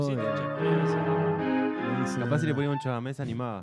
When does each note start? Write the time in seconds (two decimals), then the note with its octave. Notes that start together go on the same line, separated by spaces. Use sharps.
0.15 D3 C#5 D#5 F6 A6
0.54 G2 D#3 E3 G#4 A5 G6
1.38 C4 D#4 G#4 G#5 F#6 D7
1.72 G3 C4 F4 D#6 G#6 A6
2.07 F#6 G6
2.54 A5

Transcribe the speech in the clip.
pusiste un chamamé a ver si algo, no, nada. me dice, Capaz si le ponía un chavamés animaba.